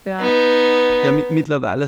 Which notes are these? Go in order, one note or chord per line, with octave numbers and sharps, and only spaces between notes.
B3 D#4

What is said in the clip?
für ja, mittlerweile